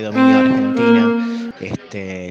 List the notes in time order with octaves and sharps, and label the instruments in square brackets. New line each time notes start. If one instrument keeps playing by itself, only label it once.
[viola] C4
A#3